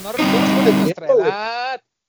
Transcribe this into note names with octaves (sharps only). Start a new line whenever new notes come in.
G3 A3 C4 C#4 D#4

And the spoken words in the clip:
No, no recuerdes nuestra edad.